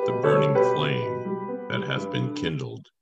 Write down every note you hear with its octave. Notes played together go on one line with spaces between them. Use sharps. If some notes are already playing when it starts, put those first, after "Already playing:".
Already playing: G4 B4
B2
A4 C#5
G3
B2 G4 B4
B3
B2
G3
B3
G3
G2
D3